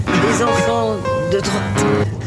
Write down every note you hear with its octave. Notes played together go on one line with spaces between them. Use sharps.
D#2 B2 D4
A#4 C#5 G#5
C5
C2 G3
D2 G#2 C#3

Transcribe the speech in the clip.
des enfants de droite.